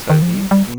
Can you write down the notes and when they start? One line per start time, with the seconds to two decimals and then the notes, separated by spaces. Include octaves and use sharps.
0.10 D#3
0.22 F3
0.34 G3
0.51 G3